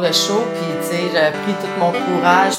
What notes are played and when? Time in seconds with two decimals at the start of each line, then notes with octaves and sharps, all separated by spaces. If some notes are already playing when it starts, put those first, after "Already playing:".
0.04 E3 G3
0.37 G3
0.69 D4
1.02 A4
1.34 D3 G3
1.66 G3
1.93 B3
1.99 C4 D4
2.31 A4